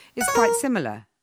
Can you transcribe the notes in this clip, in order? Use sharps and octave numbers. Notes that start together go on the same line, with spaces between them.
F#5
C#5
A#4